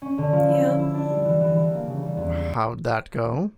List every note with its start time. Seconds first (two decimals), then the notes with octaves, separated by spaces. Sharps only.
0.02 C#4
0.18 D3
0.32 F3
0.49 E4
0.64 E4
0.79 E4
0.94 D4
1.10 G3
1.25 E3
1.41 E3
1.56 E3
1.71 A#3
1.87 C#3
2.02 G3
2.17 E2
2.33 E4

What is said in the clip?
Yeah. How'd that go?